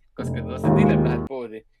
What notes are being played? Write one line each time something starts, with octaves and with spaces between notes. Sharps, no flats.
F1
D#2 D#3 G#3 F4